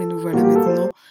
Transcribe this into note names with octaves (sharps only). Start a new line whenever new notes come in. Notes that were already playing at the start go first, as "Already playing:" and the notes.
Already playing: A4
A#2 G3 A#3 F#4
G4
A4
C5